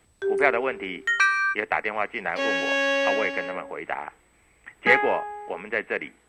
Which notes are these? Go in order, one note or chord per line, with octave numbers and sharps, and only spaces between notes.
G4
F6 A#6
D6 G6 D7
C#4 C#5
G#4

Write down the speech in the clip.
股票的问题也打电话进来问我啊，我也跟他们回答，结果我们在这里